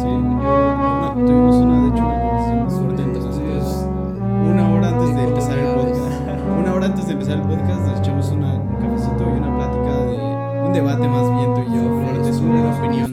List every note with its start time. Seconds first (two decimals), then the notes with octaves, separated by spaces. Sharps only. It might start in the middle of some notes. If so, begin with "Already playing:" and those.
Already playing: C#2 B2 B3
0.42 C#4
0.80 C#4
1.17 B1 A#2 B3
1.92 A#3
2.68 C#2 C#3 F#3
3.42 F#3
4.18 A#1 A#2 G3
4.92 B3
5.68 D2 C#3
6.43 G3
6.81 G3
7.19 G1 F#2 C#3
8.69 C#2 B2 A#3
9.44 B3
10.19 A#1 A#2 C#4
10.95 B3
11.69 G1 F#2 C#3 A#3
12.44 A#3